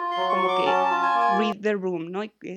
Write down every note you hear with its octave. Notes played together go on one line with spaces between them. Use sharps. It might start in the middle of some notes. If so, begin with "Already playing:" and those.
Already playing: F4
C6
F#3
C#6
F#3
D6
C#4 A5
A5
F4
G#5
A#3
G#5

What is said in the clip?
como que read the room, ¿no?